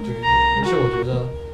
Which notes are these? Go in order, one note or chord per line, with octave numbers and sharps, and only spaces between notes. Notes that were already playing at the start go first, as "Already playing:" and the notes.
A#5
F#4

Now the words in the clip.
对对，而且我觉得